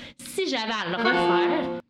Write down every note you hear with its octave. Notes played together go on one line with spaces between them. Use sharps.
A#3
F#4
F3